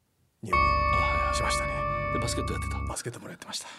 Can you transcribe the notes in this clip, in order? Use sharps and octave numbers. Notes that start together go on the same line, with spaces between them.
G1 C#2 D5 C#6 D6 C#7